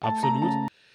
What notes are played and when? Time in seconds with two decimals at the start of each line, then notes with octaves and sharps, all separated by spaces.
0.03 A3 A5
0.23 A3 A#5
0.42 C#3 A5